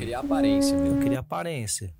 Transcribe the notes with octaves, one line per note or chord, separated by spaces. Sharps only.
C#4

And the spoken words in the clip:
queria aparência mesmo. Não queria aparência.